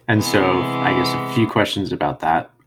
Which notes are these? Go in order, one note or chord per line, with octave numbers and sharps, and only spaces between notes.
C3 E3 G#3 B3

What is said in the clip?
And so I guess a few questions about that.